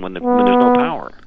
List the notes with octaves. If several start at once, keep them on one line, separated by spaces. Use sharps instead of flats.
B3